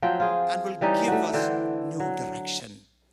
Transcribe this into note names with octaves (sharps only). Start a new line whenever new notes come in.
F3 F#3 C4 G5
F4 G#4
E3 G3 C#4 D#4
A3 F#4
D3 E3 C5 G5
F#3